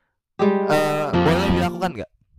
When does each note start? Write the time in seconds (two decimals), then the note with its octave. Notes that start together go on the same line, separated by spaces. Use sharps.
0.39 G3 G#3 G4
0.77 D#5
1.13 F2 F3 A#3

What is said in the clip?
eh boleh dilakukan nggak?